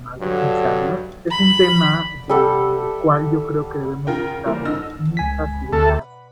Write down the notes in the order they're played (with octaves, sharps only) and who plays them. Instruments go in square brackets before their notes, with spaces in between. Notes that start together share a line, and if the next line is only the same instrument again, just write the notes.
[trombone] G2 [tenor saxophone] D3 [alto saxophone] F#3
[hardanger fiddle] B5
[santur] G3 A4 F#5
[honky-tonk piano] C#3 F4 A#4 G5
E3 G3 A#3 A#4 C5
D3 D#4 E6 F6 A#6
[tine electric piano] C#2 G#5 B6
[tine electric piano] D2 [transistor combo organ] A4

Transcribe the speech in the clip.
más de 15 años, es un tema del cual yo creo que debemos de quitarnos muchas ideas